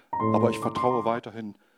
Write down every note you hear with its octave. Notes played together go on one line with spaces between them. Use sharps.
A#5
A2 C6
D6
C6
A#5